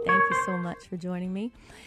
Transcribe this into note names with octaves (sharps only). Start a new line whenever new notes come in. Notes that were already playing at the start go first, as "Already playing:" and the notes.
Already playing: A#4
C#5
C5